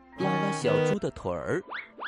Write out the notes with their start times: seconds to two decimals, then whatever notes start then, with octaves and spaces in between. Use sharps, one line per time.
0.18 D#3 C#4
0.63 D#3 B3